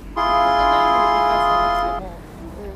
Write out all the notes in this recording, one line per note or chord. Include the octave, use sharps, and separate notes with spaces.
E4 F4 G#4 C6